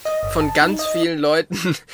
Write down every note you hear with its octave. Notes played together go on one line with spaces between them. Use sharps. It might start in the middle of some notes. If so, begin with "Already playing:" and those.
D#5
G1
A5
D#4
D#5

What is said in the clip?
von ganz vielen Leuten,